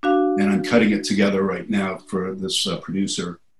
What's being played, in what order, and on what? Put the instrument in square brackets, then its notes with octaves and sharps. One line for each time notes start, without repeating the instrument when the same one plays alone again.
[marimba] D4 F#4 F5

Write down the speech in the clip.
and I'm cutting it together right now for this uh, producer